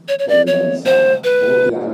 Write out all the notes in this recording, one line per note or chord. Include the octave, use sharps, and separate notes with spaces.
C#5
C#5
D5
C#5
C5
B4